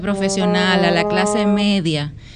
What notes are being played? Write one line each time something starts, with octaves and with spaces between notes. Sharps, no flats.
G3
G#3
G3
G#3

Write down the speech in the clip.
profesional, a la clase media,